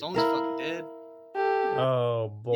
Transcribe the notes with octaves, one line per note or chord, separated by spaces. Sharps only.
E4 A#4 F5
G4 A4